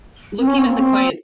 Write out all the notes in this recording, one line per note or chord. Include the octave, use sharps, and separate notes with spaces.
C4
C#4
C4
A#3
C4